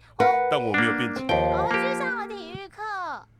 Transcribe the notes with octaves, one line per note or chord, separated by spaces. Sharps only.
A#4 B4 F#5
A#3 D4
C4
D#2 F3 G5
A#3 G4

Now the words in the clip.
我但我没有变强。我回去上了体育课，